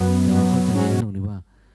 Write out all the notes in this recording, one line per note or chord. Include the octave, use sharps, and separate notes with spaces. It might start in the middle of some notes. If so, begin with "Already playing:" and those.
Already playing: F#2 F#3 B3
F#2 F#3 B3
G#2 F#3 C#4 F#4